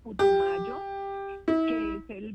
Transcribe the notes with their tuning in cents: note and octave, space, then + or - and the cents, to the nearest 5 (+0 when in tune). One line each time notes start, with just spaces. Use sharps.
G4 +10
E4 -35